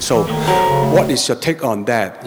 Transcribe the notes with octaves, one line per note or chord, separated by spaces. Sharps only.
E3
A#2 D#3 A3
F#3 A4 C5 A#5
C#3
A3